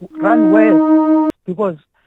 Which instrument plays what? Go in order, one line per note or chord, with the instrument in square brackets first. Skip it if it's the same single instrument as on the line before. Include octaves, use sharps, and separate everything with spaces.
[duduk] D#4